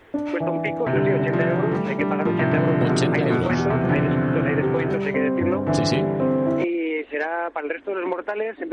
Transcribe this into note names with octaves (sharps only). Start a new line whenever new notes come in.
D4
E3
E3
C3
D3 G3
D4
F3
E3
G3 A3
G3 D4
A2 F3
C3
D3 F3
B2 A3
C3
D4
B2 E4
E2
G4
C3
F3
D3
C4
E4
G4
G3
C4
G2
D3 E3
G3
C4
E4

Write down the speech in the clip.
cuesta un pico, eso sí, 80 euros, hay que pagar 80 euros. 80 hay euros. Descuentos, hay descuentos, hay descuentos, hay que decirlo. Sí, sí. Y será para el resto de los mortales,